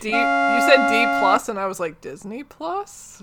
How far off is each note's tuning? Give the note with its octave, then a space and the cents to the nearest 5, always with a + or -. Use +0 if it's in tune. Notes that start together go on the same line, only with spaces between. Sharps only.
C#4 +0 F5 +0